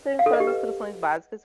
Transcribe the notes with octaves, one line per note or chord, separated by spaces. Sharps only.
F5
A4
D#5
G4
B4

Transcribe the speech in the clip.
sejam só as instruções básicas,